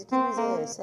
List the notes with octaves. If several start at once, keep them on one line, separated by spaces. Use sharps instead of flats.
C4
A#3